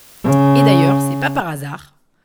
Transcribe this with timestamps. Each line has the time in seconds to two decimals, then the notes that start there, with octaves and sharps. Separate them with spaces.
0.24 C#3